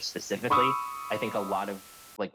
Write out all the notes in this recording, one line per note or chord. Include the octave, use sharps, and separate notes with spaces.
B5 C#6 D#6 E6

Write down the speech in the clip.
specifically. I think a lot of like